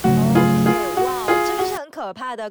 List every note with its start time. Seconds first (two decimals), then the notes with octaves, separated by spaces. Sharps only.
0.04 C#3 F#3 A3 F#4
0.35 F4 G#4
0.66 F4 G#4
0.97 F#4
1.28 F4 G#4
1.59 F#4